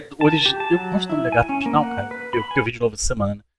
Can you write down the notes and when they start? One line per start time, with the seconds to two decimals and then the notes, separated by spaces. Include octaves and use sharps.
0.21 A5
0.46 G4
0.60 A5
0.73 F#3
1.09 E4
1.32 G#5
1.49 C#4
1.66 A#3
1.83 F#5
2.11 B4
2.33 B5
2.51 G#5